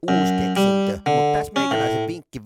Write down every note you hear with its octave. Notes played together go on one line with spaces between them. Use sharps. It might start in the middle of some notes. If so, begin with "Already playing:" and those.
F#2
G3
D3
C#4
A2